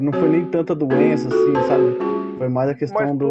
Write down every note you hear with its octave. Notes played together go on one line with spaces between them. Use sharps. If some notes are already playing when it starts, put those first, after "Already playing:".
F#3 C4 F#4 G4 C#5
A#3 C4 D#4 F#4 G#4 B4
F4 F#4 A4
C4 G4 B4 C5 A5 C6
F#4 G#4 B4 C#5
G3 C#4 F4 G#4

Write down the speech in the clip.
Não foi nem tanta doença, assim, sabe? Foi mais a questão Mas do.